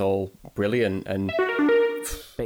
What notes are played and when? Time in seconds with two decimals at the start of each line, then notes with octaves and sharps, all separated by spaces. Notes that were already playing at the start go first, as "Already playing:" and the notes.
1.29 E5
1.39 F#4
1.49 A#4
1.59 D4
1.69 A#4